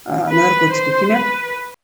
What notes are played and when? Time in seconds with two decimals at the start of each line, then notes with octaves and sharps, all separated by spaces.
0.29 B4
0.70 C5
1.14 B4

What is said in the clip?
нойргууддаг тийм ээ.